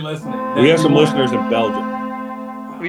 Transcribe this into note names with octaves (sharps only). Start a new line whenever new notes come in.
A3 C4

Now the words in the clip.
listening. We have some Next listeners in Belgium. Wow. We